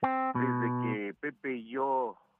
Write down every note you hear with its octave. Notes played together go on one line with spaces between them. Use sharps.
C4
B2